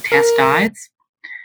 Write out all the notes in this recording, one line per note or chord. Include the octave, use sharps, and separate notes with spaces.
A#4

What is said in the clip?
test diets.